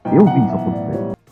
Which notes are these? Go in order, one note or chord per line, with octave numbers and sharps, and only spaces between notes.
B1 G5
F#5
E3
E5
A2
D5
G3 C#5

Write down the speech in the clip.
Eu vi isso acontecer.